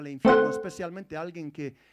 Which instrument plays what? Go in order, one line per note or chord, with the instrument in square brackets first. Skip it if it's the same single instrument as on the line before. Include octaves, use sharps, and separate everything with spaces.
[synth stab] A3 C4 C5 F#5